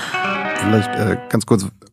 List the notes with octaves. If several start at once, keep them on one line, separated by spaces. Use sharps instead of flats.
F#4
G3
C#4
D#4
B3